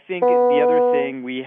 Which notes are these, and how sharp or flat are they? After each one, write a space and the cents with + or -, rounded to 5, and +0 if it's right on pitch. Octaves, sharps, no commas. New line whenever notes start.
B3 -10